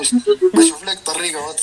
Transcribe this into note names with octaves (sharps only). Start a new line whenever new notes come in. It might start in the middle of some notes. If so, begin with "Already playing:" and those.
B3
G#4
F#4
E4